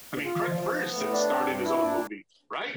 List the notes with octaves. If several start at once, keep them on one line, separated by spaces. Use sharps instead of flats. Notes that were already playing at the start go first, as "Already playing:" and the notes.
F4
F3
F3
B3
A2
D4
C4
G2
E4
D4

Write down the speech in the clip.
I mean, Craig Ferguson starred in his own movie, right?